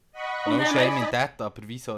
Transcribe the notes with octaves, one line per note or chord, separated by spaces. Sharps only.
D#5 F#5 B5 C#6
D5 D#5 G#5 B5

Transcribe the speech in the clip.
Und No shame in weißt du- that, aber wieso?